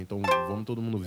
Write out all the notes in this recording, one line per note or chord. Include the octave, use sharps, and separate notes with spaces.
G4 C5 A5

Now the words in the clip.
Então vamos todo mundo é.